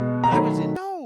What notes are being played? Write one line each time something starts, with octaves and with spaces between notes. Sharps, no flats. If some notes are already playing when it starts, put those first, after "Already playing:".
Already playing: B2 G#3 B3
A#5
D#3 F#3 A3 B5